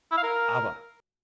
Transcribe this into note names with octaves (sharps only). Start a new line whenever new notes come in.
E4
F5
A#4